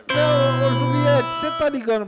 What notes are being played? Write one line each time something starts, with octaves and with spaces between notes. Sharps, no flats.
B2 E4 C5